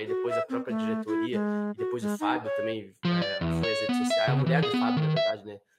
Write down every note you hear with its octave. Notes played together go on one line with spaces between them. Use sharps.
F#4
E5
C4
A3
E4
G#3
F#4
G#3
D#4
C#5
F3
D5
E2
C#5
B3
E5
C#3
E3
G#4
B3
D#3
E5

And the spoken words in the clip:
E depois a própria diretoria e depois o Fábio também é, foi às redes sociais. A mulher do Fábio, na verdade, né?